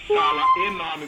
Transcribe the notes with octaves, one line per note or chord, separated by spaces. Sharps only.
G#4
D6
C6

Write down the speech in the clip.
sala enorme